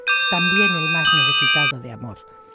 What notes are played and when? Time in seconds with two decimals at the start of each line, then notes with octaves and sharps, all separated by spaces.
0.07 D6 G6 D#7
0.56 D#7
1.05 D#6 G6 F#7
1.17 D#7
1.29 D#7
1.42 D7